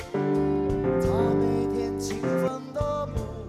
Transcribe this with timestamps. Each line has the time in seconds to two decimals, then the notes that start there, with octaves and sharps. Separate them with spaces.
0.14 D3 G3
0.84 C3 F3
1.19 D3 G3
2.23 C3 F3